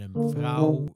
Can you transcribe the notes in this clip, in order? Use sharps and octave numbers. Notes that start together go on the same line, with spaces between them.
D3 A#3
D3
D3 D#3